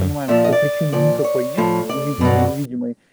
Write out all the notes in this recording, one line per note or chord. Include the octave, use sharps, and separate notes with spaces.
A#2 F3 E5
D#5
D5
A#2 F3 D5
C#5
A2 F3
D5
B2 F#3